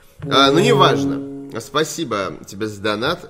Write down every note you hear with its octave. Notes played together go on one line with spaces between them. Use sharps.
C#3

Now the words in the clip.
А, ну, неважно. Спасибо тебе за донат.